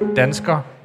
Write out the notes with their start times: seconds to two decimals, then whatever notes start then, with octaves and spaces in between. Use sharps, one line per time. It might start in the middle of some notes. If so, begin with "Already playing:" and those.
0.01 G#3